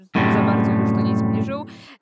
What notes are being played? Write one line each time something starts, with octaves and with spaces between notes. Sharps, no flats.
F#2 A2 C3 G3